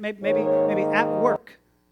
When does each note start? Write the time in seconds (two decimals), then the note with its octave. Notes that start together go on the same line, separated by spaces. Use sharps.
0.24 G#2 D#3 A#3 C#5
0.69 D#5